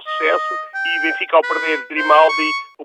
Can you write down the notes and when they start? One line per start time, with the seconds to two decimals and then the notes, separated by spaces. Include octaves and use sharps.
0.07 D#5
0.74 G5
1.43 B4
1.97 C5
2.29 C#6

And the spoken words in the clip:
sucesso e Benfica ao perder Grimaldi, o